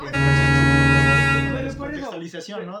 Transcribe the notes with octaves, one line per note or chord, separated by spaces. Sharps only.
D#2 C#3 C#4